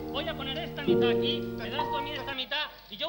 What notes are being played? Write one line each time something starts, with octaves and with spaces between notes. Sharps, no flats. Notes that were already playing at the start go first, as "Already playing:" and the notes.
Already playing: D#2
A#2 F#3 A#3
A#5